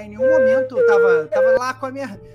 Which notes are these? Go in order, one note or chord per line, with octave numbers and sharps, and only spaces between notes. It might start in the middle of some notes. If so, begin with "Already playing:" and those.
C5
C5
A#4
D#5
C5